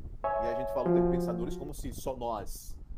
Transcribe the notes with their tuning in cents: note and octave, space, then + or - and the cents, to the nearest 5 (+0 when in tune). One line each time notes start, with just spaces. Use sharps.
C#5 +0 E5 -15 G#5 +10
F3 +0 F#4 +0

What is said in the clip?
E a gente fala o termo pensadores como se só nós,